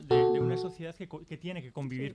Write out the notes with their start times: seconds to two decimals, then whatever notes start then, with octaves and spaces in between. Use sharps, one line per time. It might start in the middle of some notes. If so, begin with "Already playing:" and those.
0.11 B2 F#4 A4
0.41 B2